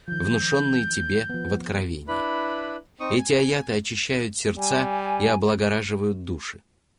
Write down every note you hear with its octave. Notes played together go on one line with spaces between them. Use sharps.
D#3 F3 G6
F3 B3
D4 E4 B4 B5
C4 D#4 C#6 D#6
G#5
G3 G#5